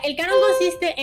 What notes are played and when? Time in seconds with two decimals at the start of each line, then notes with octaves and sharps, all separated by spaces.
0.31 C5